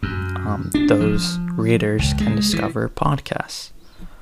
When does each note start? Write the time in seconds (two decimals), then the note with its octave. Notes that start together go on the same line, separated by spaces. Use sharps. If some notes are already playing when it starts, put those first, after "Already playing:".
0.03 F#2
0.74 D4
1.01 F3
1.99 C#2
2.20 G#3
2.53 E3